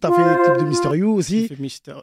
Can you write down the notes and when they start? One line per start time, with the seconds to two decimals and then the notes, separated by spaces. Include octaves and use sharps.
0.07 F4
0.23 C5
0.38 F4
0.53 F4
0.69 F4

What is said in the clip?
T'as fait les clips de Mister You J'ai aussi, fait Mister...